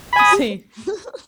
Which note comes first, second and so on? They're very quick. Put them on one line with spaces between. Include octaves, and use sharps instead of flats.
B5 G#5 D#6